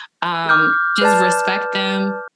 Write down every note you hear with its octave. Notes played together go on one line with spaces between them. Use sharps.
D6 F6 G6
B4 D5 A5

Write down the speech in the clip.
Um, just respect them.